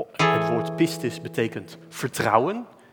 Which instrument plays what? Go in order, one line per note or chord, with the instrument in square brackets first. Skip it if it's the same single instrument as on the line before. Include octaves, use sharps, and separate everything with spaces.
[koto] E3 G#4 A4 C#5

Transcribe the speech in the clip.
Het woord pistis betekent vertrouwen.